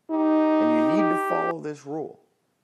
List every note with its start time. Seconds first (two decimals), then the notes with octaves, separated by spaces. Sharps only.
0.11 D#4 G4
0.98 G4